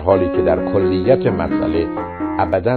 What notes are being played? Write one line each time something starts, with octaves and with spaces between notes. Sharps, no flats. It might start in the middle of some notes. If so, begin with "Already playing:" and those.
C#4
F#3
C#4
F#3
F#3
C#2
D#4
F3
F2
D#4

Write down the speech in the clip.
حالی که در کلیت مسئله ابدا